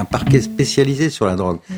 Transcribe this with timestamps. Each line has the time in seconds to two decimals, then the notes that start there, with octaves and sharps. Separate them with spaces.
0.11 D#3
0.16 D3
0.21 A#3
0.27 C#3
0.32 A3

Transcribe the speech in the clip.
un parquet spécialisé sur la drogue.